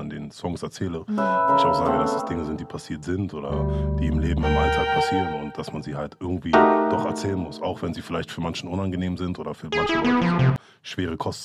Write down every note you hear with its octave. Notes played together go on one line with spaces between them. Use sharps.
C#4 B4 E5
C#3 A#4 B5
A3 B3 C4
D2 G3
A#4 G5
A3 D#4 F#4 G4 A#4
G#4
E4
B3
F3
C3